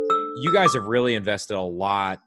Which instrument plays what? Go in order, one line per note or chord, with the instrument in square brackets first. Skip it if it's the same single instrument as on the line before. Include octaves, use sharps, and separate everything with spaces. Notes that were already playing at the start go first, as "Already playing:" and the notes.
Already playing: [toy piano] D4 A4 C5
E6
E6
D6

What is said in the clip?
You guys have really invested a lot